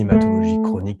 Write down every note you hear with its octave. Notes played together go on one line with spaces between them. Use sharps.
A3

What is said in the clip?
hématologiques chroniques